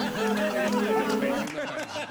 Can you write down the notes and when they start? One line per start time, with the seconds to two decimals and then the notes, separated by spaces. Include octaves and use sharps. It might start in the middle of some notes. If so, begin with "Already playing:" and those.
Already playing: G#3 B3
0.19 A4
0.36 D#5
0.53 D#5
0.70 A3 C#4 B4
0.80 G#4
0.87 A4
1.04 A4
1.21 C#5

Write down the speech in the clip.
这就这就是北京的。